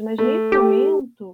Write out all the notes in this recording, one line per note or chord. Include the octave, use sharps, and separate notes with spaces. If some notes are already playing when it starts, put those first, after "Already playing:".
A3
G4